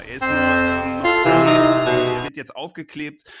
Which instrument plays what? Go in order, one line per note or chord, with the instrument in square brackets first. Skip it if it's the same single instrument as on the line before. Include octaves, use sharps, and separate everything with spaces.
[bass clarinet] F2 [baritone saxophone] C4
[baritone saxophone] F4 [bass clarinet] A4
[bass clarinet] C3 [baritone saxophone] E3
[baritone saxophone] D#4
B2